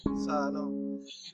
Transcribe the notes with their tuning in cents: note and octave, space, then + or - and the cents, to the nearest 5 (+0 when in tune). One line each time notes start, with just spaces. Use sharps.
G#3 -5 C#4 +0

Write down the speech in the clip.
sa ano.